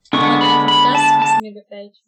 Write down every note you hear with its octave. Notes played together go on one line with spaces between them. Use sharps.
D3 G#3 B3 D4 C#6
B5
B5
A5
A5